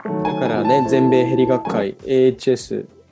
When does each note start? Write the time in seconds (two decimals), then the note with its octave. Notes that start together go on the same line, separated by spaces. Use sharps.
0.05 D#3 F#3 A3
0.25 G#5
0.45 G#5
0.65 A5
0.85 E3 A3 C4 E4
1.65 C#3 F#3 A3 C#4 G#5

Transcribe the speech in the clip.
だからね、全米ヘリ学会 AHS